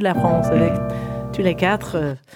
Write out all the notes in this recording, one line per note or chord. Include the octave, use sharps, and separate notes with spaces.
C2 A#2 F3 G5
E5
D5
E5
D5
D3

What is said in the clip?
de la France avec mhm tous les quatre, euh,